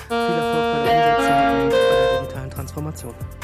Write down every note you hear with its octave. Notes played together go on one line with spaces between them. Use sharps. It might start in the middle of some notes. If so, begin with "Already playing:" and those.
A#3
A#4 F5
C#4
C5